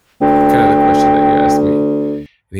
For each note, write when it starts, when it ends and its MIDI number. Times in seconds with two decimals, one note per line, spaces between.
0.21 2.22 38
0.21 1.57 79